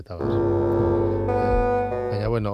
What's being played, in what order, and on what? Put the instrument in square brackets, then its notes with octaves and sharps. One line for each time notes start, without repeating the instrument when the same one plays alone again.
[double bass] G1 A3 [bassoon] C#2
[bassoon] B3
B2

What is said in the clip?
eta bar. E, baina, bueno,